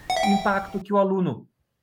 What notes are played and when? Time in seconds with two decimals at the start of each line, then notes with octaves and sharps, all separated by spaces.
0.10 F#5
0.16 E5
0.23 G5